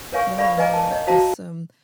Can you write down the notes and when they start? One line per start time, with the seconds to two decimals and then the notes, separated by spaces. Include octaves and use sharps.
0.12 A#4 B4 C#5 F5 G#5 C#6
0.38 A4 D5 F5 B5 C#6
0.58 B4 D#5 F5 G#5 A#5 D6
0.73 A#4 A5
0.91 C#5 D#5
1.07 F#4 C5 F5 A5 A#5